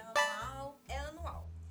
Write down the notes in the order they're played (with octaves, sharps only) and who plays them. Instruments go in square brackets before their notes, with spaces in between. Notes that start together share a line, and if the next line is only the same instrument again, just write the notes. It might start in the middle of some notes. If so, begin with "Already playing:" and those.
[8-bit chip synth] D5 A5 B5